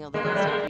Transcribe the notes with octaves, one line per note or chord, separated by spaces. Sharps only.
G#3 A#3
F#3 G#3
G3 A3
G#3 A#3